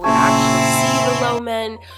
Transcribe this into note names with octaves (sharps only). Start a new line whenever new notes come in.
A#2 C#3 A3 C4 E4 G#5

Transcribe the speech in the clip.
we actually see the low men,